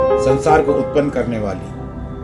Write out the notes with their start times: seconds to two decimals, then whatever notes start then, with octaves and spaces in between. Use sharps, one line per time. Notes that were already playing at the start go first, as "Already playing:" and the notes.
Already playing: C4 C5
0.10 G#4
0.30 G#4
0.49 G#4
0.68 C5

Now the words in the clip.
संसार को उत्पन्न करने वाली,